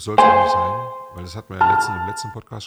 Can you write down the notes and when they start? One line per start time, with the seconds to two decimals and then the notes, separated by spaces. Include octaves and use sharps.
0.18 C5 G#5
1.61 A5 F6